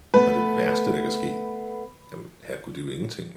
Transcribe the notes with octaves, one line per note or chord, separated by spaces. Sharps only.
A3 B3 B4